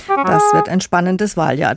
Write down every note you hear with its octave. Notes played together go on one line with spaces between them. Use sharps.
G4
C#4
F#3
G#4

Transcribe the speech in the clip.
Das wird ein spannendes Wahljahr.